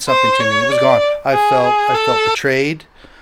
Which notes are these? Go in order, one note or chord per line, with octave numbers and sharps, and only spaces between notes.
C5
C#5
D5
G#4
G#4
A4